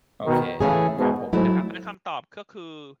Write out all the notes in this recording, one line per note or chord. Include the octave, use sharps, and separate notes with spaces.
B2 D#3
A2 C#3 E3 A3 C#4 E4 G#4
G#2 B2
G#2 F#3 A3 E4